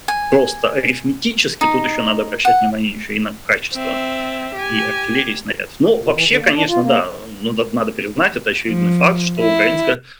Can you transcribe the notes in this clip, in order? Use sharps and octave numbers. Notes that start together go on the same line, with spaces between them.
G#5
D#4
F#5
C4 E5
G4 G#5
A#2
E3
D3
A#3
D4
F4
A#3
F3
E4